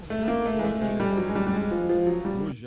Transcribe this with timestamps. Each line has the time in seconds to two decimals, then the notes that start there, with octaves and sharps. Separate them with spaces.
0.10 A3
0.28 A#3
0.46 A3
0.59 G#3
0.64 A3
0.82 G#3
1.00 G3
1.17 F#3
1.29 G#3
1.35 G3
1.47 G3
1.54 G#3
1.71 F3
1.89 F3
2.07 F#3
2.25 G3